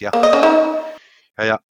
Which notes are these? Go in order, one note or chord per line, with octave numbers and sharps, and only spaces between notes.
A#3
D#5
C#4
D#4